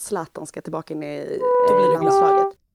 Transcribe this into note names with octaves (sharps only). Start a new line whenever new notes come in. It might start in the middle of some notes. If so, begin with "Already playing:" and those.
B4
G4